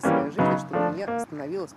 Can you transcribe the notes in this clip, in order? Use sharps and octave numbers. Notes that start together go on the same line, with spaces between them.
E3 G3 A#3 C#4
C#3 F#3 B3 D#4
F3 A3 D4
A#3